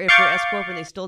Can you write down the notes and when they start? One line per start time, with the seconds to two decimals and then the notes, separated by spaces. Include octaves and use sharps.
0.08 F5 C#6 D6 G6 A6 C#7